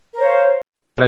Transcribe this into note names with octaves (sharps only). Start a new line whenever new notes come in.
A#4 C5 C#5 F5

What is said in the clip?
para